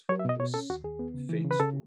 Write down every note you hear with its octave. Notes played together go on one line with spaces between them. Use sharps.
F#3 C#5
E5
B2 D#5
B2 C#5
C#4 A4
D#2 F#4
D#2 G#4
B3
C#3
E3
C#3
B4
C#3 A4